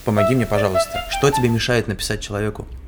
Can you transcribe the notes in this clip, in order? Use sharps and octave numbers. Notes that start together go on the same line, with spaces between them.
E5
D5
E5
F5
G5
A5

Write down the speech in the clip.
помоги мне, пожалуйста. Что тебе мешает написать человеку?»